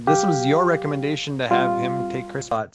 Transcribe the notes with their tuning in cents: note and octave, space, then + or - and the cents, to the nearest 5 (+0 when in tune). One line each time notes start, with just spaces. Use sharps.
F#3 +0 G4 +0 F5 +0
G3 +0 C4 +0 F4 +0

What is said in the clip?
this was your recommendation to have him take Chris' spot.